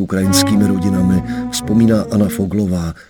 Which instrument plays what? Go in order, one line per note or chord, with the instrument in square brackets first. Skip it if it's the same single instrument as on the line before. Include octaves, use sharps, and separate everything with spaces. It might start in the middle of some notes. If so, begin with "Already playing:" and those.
[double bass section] G1 G2 C#4
B3
A#1 A#2
B3
D#2 C#3
A#3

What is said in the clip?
ukrajinskými rodinami vzpomíná Anna Foglová,